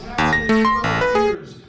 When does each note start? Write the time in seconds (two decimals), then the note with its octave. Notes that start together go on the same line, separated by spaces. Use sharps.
0.18 D#2
0.33 A#6
0.49 A3
0.65 C6
0.84 A1
1.01 B4
1.15 G#4